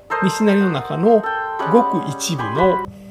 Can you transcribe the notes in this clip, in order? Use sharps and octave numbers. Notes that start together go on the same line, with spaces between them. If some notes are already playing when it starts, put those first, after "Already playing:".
A4 A#4 C5 D#5
F#5
A4 G5
G3 G#3 C#4 F#5
G4 G#5 B5 C6
G3 F#4 B5